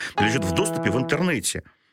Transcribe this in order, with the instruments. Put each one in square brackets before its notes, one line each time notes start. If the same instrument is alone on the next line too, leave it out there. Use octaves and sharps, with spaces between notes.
[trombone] E3 [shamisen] G#4